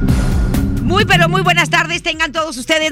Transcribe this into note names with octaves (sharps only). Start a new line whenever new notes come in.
F2 C3 G3
C#2 G#2 G3 C#4
E1 G#2 F#3
D#3 F3 F#3 A3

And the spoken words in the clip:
Muy pero muy buenas tardes tengan todos ustedes.